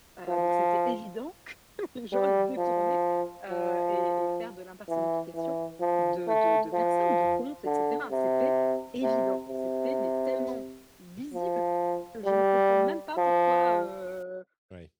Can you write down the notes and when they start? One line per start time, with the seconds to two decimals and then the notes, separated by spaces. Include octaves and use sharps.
0.28 F3
2.13 G3
2.57 F3
3.50 F3
4.89 E3
5.35 E3
5.80 F3
6.27 A3
6.73 F3
7.65 D3
8.12 C3
9.02 C3
9.49 C3
11.34 F3
12.25 G3
13.18 F3